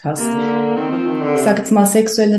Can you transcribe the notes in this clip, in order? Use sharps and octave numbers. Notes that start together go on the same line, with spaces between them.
C3 A#3
D3
D3
D#3 C4
F3
D#3
D3
C3